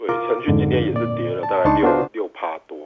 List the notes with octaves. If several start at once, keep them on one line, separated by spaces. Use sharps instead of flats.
F4 A#4 D6
F2 G#2 D3
A#2 D5
A5
C#2 D4 D#4 A5 C6 C#6
B3 D4 F4 F#4 B4 C5